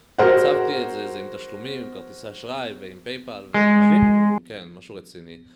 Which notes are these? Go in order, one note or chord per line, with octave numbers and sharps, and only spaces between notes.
F#4 G#4 A#4 C5 F#5
G#3